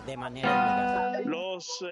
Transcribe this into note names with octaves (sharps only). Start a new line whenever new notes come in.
G3 B3 F4 D#5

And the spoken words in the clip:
de manera ilegal. Los